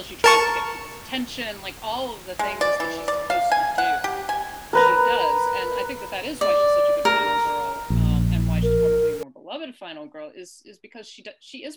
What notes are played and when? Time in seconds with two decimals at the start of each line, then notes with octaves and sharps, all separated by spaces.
0.24 A#4 A5 C#6
2.39 G#3
2.61 D5
2.80 E3
3.08 D5
3.30 F5
3.52 G#5
3.78 F#5
4.04 G4
4.29 G#5
4.73 A#4 B4 A#5
6.41 D5
7.05 A#4
7.90 A#1
8.63 A#4